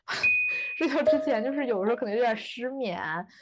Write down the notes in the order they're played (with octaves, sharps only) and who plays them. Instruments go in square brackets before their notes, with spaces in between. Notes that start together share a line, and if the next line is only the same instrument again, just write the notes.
[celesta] D#7
D#5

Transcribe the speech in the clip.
睡觉之前就是有时候可能有点失眠，